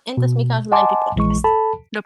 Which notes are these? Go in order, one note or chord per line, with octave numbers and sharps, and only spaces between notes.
B2
D#5 F#5 G#5 A5 C6 D6
A#1 E3 G#3 C#6
A4 A5 B5